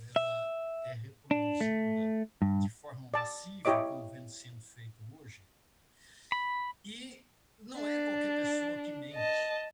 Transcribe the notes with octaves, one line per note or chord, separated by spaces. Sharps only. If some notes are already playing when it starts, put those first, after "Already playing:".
E5
D4
A3
G2
D5 A5
E4 G4 C#5 D#5 D6
B5
D4
D#5 A5